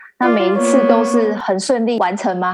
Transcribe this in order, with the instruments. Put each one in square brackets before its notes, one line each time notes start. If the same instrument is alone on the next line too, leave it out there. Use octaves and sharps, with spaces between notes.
[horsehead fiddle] F4 [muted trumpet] D5
[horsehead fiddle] A#3 B3 [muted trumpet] C#5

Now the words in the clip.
那每一次都是很顺利完成吗？